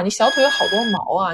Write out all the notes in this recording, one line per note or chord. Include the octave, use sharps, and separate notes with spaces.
G#6